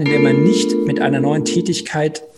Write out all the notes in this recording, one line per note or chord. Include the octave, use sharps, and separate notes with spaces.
A3 B3 D4 F4 A4 A#4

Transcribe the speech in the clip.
in der man nicht mit einer neuen Tätigkeit